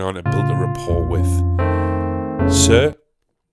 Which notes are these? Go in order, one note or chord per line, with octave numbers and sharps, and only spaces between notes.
A2 C#3 F4
A#1 E2
F2 C#4
D#3 A3 C4
F1 A2 C#3 A3 B3 C#4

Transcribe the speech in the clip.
on and built a rapport with. Sir,